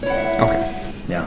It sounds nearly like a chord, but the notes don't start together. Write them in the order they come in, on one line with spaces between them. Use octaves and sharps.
C#5 E4 F#5 D#5 E5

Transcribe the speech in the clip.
Okay. yeah.